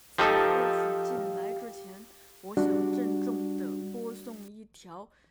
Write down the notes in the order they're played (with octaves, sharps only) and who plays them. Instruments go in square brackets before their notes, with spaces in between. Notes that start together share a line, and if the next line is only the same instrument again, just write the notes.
[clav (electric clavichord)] F3 D#4 A4 [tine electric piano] G4 F5
[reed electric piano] G3 D4 F#4